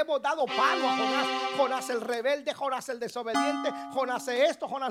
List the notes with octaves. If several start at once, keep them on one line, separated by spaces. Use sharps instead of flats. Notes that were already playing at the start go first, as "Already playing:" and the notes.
C4 G4
C#4 F5 G#5 D6 D#6 G7